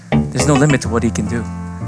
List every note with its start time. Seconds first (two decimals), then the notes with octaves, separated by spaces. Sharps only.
0.12 D2
0.40 E2
0.56 F#4
0.70 E4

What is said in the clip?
there's no limit to what He can do.